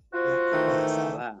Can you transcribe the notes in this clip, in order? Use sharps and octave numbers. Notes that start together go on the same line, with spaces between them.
F4 F#4 C5
D#3 E3 A3